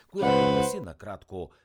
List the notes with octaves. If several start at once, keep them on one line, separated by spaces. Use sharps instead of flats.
C#2 B4 C5 F#5